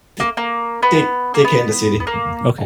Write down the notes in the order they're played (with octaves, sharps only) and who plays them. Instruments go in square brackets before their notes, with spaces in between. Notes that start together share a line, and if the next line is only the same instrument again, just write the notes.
[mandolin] A#3
A#3
B3
A#3
B3
B3
A#3